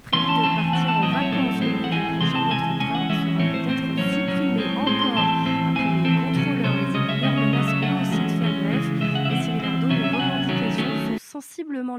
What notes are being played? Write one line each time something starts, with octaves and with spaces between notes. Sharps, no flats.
E3 A3 C#4 C6
A5
E3 A3 C4 A5
G#5
E3 A3 C4 F#5
A5
A2 F#3 C4 D#5
E5
C#5
A2 F#3 C4 A4
A2 E3 G#3 C4
F#5
A2 E3 G#3 C4 G#5
C3 E3 G#3 C4 C6
A5
C3 E3 G#3 G#5
E3 G#3 C#4 G#5
F#5
E3 G#3 C#4 E5
A2 E3 C4 C#5
C5
A2 E3 C4 C5
A2 F#3 C#4 C#5
C#5
A2 F#3 C#4
A2 G#3 C4
A2 G#3 C4 C6
C6
A2 E3 C4 A5
A2 E3 C4
E3 C4 G#5
E3 C4 A4
C3 F#3 C#4
C3 F#3 C#4 C5
C#3 G#3 C#4 D#5
E5
C#3 G#3 C#4 D#5
C#5
C#3 F#3 A3 D#5
E5
C#3 F#3 A3 F#5
E3 G#3 C#4
E3 G#3 C#4
C#3 E3 G#3
C#3 E3 G#3 E5
F#5
E5
E3 C4 F#5
E3 C4
C3 F#3 C#4 E5
E5
G#5
C3 F#3 C#4 F#5
D#3 F#3 A3 C#4
D#3 F#3 A3 C#4